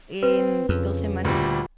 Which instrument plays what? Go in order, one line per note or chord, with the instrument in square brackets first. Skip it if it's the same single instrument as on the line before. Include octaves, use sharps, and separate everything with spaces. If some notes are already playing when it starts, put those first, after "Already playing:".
[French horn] C4 [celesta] B4
[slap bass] F2 [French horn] C#3
[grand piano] D2 A#2 G3